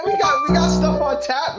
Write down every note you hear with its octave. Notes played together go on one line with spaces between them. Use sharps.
G5
D6
B1
D5